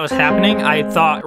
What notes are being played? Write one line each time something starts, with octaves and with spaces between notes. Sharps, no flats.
C4
G#3
G#3